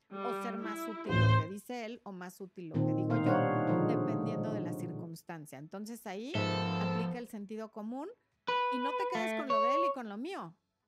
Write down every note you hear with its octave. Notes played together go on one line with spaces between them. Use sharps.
G3
E4
D1 A1 C5
A#2 D#3 C4
B2 A#3 D#4 C5 F5
G3 D4 D#4 C5 C#5 F#5
D3 F3 G#3 D#4
G#2 F3 B3 A4 A#4 C5 E5
B4
A3
C#5